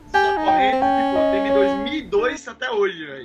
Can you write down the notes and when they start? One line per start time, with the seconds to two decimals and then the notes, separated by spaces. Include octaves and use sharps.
0.14 G4 G#5
0.37 D#4
0.48 G5
0.59 C4
0.72 C4
0.82 C#4 G5
1.16 D#5
1.49 C#5
2.17 D#4